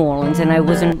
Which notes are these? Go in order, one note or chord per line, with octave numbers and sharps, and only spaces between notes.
F3 A#3 E4
F#3 G3 G#4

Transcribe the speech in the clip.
Orleans, and I wasn't